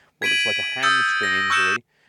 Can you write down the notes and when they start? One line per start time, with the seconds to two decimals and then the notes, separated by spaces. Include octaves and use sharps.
0.22 G#6 B6 D7 D#7 F#7
0.82 D#6 E6 G6 A6 C#7
1.23 A#6
1.50 C#6 E6 F#6 G6 C#7 E7